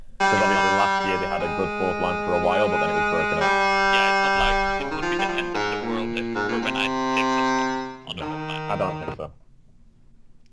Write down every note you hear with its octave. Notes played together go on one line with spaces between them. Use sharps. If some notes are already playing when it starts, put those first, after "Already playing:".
G3
G3
G#3
G3
C#3
D#3
F3
G3
F3
G#2
A#2
G#2
A#2
C3
D#3